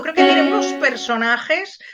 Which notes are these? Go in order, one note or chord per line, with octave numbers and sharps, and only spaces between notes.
C#4 F#4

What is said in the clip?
Creo que tiene unos personajes